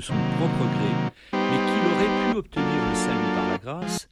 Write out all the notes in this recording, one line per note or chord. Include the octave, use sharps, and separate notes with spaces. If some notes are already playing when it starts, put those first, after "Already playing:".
C3 D#3 F#3 A#3
G3 B3 D#4 G4 C5
F#3 A#3 D4 F4 A4
F3 G#3